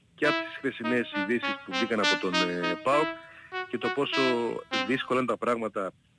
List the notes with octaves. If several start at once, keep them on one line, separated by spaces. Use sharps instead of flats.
E4
D#4
D4
C#4
C4
D4
D#4
D#4
E4
F#4
F#4
E4
C4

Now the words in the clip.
και από τις χθεσινές ειδήσεις που βγήκαν από τον ε, ΠΑΟΚ και το πόσο δύσκολα είναι τα πράγματα